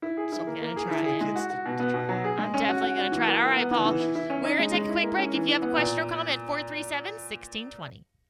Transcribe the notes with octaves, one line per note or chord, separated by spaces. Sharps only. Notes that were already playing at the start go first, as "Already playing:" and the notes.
E4
G#4
E4
A#3
A#3
G#4
E4
G#4
G#3
F#4
F#4
B2
B3
B2
F#3
G#4
G#3
C#4
F#4
F#4
F#4
E3
A#3
A#3
B3
E3
E3
E4
E4
C#4
D#4
G#3
G#3
E4
A#3
C#4
E3
E3
B3
A#2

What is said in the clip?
something gonna good try for the it. kids to, to try on. I'm definitely going to try it. All right, Paul. Delicious. We're going to take a quick break. If you have a question or comment, 437 1620.